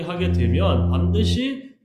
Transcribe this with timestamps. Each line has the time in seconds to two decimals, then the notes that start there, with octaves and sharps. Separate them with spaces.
0.18 F2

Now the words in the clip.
하게 되면 반드시